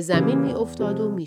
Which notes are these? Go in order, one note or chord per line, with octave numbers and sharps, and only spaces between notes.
C#3 E3 G3 A#3
E2
C3 F3 G#3